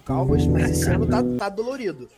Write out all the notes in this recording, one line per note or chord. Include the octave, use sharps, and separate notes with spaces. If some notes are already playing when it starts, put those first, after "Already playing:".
C3
E2 D3
B2
E2
B2
B2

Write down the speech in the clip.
Cowboys, mas esse ano tá, tá dolorido.